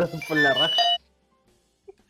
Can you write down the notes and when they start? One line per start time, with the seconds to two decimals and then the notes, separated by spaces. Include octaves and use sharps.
0.22 D7
0.36 A6
0.56 F#7
0.78 F5